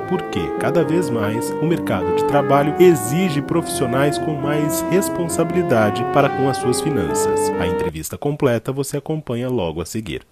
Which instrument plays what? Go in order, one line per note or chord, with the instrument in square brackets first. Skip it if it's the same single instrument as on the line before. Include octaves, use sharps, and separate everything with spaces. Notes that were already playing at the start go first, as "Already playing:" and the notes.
Already playing: [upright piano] A1 A2 F3 [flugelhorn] G4
[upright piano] A3
[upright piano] A2 [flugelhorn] G#4
[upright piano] F3
[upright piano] G2 [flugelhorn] A#4
[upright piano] B3
[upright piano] D3 [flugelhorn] A#4
[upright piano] G3
G2
B3
[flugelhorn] A4
[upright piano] D3
[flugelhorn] G#4
[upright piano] G3
[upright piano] F1 [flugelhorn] F#4
[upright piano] F1
E2
C3
[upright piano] F1 [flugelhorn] F4
[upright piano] F1
E2
C3
[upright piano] F#1 [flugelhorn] E4
[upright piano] F3
F2
C#3
[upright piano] F#1 [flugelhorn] F4
[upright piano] F3
[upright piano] F2 [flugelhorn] F#4
[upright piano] C#3
[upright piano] G1 [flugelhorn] G4
[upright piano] G3
[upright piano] F2 [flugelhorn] G#4
[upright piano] D3
[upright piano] G1 [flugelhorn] A4
[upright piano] G3
[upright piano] F2 [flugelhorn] A#4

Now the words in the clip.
por que, cada vez mais, o mercado de trabalho exige profissionais com mais responsabilidade para com as suas finanças. A entrevista completa você acompanha logo a seguir.